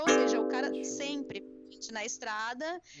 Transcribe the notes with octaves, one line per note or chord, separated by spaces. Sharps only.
C4 D#4 G4 A4 B4 D5